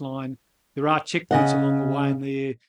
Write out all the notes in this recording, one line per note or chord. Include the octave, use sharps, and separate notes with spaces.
C#3 D#5 F#5